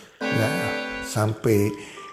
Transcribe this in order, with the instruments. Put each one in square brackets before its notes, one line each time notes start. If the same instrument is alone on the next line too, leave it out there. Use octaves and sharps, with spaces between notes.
[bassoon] D3 [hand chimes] A3 C4 G6 [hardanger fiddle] G4 C#5 [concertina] B4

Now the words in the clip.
ya sampai